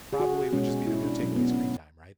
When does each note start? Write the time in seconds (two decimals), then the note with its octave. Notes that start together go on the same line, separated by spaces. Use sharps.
0.13 G#4
0.20 F#4
0.53 B2 G#3 C#4
0.87 E4
1.03 D4
1.20 B2 F#3 A3 C#4
1.36 B3
1.52 C#4